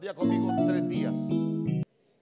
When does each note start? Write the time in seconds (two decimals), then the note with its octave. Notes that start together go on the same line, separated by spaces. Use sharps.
0.21 A2 F3 A#3 C#4 E4 C6
0.30 A5
0.49 F#5
0.57 C3 F3 A#3 D4 F4 E5
0.94 D3 G3 A#3 D#4
1.29 D#3 G#3 B3 E4
1.66 C3 D#3 F#3